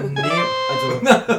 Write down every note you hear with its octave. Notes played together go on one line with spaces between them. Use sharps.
G#5
E5
D5
C5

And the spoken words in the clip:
nee, also,